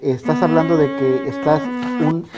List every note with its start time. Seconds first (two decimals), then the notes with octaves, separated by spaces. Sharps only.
0.25 B3
0.59 C#4
1.29 C#4
1.64 B3